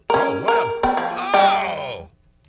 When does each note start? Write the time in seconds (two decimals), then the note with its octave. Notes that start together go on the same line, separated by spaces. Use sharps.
0.10 C#4 A#4
0.48 A#4
0.83 B3 G5
0.97 F3
1.34 G3 G4 G5